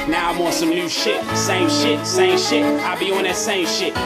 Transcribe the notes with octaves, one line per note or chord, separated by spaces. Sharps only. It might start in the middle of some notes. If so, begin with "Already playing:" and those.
D4
F#4
D4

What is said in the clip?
Now I'm on some new shit. Same shit, same shit. I be on that same shit.